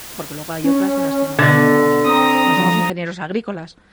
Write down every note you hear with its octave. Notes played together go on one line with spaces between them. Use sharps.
C#4
B2 D3
C4 A#5 D#6
F3